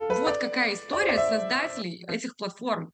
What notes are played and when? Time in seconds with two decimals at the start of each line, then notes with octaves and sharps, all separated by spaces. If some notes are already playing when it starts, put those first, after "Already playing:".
Already playing: F4 A4
0.10 B4
0.27 D5
0.93 D5
1.01 C5
1.09 D5
1.17 E5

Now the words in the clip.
Вот какая история создателей этих платформ.